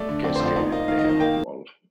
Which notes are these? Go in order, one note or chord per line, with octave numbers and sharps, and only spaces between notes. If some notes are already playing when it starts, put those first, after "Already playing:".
Already playing: A3 D5
D3
C4 D5
C5
F2
D5
D#4 D5
A#3 D#5
D#3 F5
D#5
D#3
D#5
A#3 G5